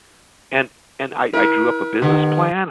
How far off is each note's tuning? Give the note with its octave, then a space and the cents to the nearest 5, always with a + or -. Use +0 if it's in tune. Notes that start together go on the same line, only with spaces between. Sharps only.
E4 -15 A#4 +40
D#3 -35 B3 +0 G4 +20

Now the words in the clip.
and and I, I drew up a business plan.